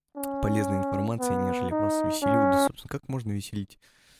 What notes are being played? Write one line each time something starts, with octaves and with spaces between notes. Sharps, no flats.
C#4
B3
D#4
C#4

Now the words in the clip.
полезной информации, нежели вас веселю. Да, собственно, как можно веселить